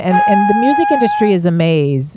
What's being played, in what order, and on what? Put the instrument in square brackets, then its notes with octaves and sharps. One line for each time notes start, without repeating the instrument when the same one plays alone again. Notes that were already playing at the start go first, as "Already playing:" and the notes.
[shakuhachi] G#5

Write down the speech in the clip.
And and the music industry is a maze.